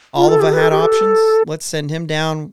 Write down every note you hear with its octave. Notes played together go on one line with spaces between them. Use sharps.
F4
A4
G4
B4
A4
G4
A4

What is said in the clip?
Oliva had options. Let's send him down.